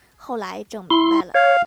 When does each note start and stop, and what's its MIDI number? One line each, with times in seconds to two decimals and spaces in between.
0.91 1.20 64
0.91 1.20 84
1.35 1.57 73
1.35 1.62 77